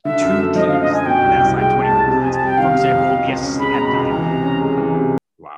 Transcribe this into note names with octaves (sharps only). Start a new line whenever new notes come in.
D3 E5
F#2
A3
F3 D#5
F5
D3
D#5
F#2 G#5
B2 G5
C2
C2
G#3 G5
B2
A5
C2
C3 A5
F2 G#5
A5
G3 G5
D#3 F5
C3
F2
B2
C#2
C#4
G#3 B5
A#5
B2
B5
C#2 A#5
E3
C3
C#4
G#3
E3
C3